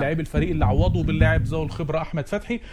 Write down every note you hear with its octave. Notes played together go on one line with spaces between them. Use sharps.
F2
G2
G2
A2
G2
A2
F2